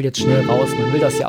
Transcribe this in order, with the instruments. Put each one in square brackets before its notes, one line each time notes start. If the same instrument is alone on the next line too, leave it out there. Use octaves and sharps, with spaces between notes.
[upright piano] D2 C3 E3 A3 [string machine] A4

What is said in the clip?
jetzt schnell raus, man will das ja